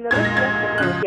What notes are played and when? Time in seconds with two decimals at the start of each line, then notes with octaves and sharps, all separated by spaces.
0.11 A#2 G#3 G#6
0.25 A#6
0.37 G#6
0.78 C#3 F3 F#6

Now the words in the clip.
no respiras te mueres. Y